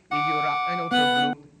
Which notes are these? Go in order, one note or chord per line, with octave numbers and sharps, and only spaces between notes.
F#5 D6
B3 F#5